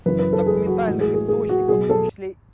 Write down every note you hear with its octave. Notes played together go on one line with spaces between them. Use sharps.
F#2 C#3 E3 B4
B4
A4
G#4
F#4
A2 E3 G#3 F#4
G#4
G#4
G#4
F#4
B2 F#3 G#4
A4